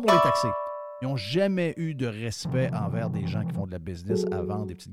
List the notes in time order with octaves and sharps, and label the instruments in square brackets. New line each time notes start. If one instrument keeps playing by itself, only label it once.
[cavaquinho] D5 E5 B5 C#6
[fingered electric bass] C3 E3 F3
[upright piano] F#3 G#4 A4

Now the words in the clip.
pour les taxés, ils n'ont jamais eu de respect envers des gens qui font de la business à vendre des petites